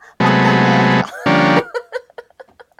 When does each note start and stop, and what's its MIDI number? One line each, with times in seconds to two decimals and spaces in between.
0.20 1.01 48
0.20 1.01 54
0.20 1.01 56
0.20 1.01 57
0.20 1.01 59
1.26 1.59 50
1.26 1.59 53
1.26 1.59 55
1.26 1.59 58
1.26 1.59 61
1.26 1.59 62